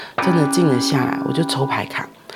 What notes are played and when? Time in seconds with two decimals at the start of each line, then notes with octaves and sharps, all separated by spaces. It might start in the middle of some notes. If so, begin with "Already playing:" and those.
0.18 C#4 E4 G4 A#4 B4 D5